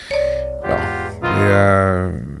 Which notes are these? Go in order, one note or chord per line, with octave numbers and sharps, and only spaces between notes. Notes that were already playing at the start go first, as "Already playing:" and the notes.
C2 C#5 D5
E2 G#2 F4 G4 F#5
D#3 B3 C4 F4 D#5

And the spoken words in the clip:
ja, vi, eh,